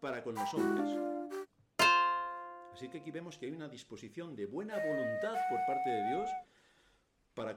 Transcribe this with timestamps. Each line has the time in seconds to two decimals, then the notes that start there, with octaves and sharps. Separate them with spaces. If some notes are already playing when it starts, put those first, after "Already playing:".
0.37 G5 A#5 B5
0.57 G#3 E4 F#4 G4
0.78 D4 D5 F5
0.90 F4
1.30 G4
1.79 F4 C5
4.72 D#5
5.34 F#5